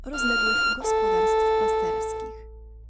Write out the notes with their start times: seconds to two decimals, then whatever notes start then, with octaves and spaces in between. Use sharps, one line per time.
0.16 F6
0.84 A4